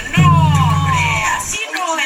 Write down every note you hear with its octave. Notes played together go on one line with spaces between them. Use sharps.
F#2 D3 E3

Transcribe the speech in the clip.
No, hombre, así no es.